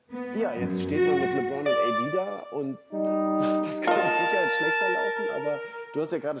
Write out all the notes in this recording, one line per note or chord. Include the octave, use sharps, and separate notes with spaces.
B3
F#2
F#4
D5
G3 D#4
F4 A#4 D#5 A5